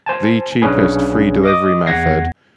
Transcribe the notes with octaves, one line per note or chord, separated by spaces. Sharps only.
C5 G#5 A5
B1 C#4 D4 G#4 B4 G#5
D#5 D6 D#6
E2 F#5 G#6 A#6 C7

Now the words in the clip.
the cheapest free delivery method